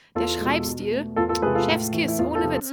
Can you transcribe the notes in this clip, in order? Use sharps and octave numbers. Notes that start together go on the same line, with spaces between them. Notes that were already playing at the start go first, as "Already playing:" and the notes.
E2 F4 A4
B2 G#3
B2
A3
E2 F4 A4
F4 A4
C3 G#3 G#4 B4
F4 A4
A2
E3 A3
E4
E2 F4
F4 A4
C3 F3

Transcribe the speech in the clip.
Der Schreibstil, Chefskiss, ohne Witz.